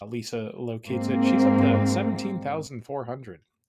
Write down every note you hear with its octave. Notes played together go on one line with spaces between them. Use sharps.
G#2 A#3 C4